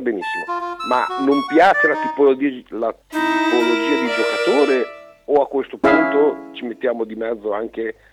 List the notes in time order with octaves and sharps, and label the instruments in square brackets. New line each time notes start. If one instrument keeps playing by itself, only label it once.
[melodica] A5
F4
F4
E6
F#4
C#6
F#5
D5
D#4
[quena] D#4 [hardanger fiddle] E4
[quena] A#4
[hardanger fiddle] D5 E5
[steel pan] C#4 E4 G#4 E5 F5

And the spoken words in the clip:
benissimo. ma non piace la tipologia, la tipologia di giocatore o a questo punto ci mettiamo di mezzo anche